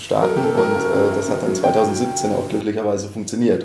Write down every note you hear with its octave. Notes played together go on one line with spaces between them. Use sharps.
F#3 A#4
A4
G4
F#2 A4
F#3 A#4
F#1
F#2
F#2
D3
F#3
D3 G5